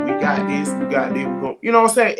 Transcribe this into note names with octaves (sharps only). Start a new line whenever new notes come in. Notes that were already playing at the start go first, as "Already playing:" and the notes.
Already playing: D4
G4
G3
G3
G3
C4
C4
C4
G3
F4